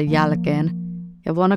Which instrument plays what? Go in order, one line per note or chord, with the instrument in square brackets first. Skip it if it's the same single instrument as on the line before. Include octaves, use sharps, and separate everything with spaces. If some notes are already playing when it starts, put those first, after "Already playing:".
[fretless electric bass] F3 A#3